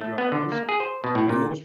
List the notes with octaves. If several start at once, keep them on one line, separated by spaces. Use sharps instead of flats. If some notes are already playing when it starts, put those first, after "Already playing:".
A3
B3
D3
A#3
G#4
C5
B2
A2
A#2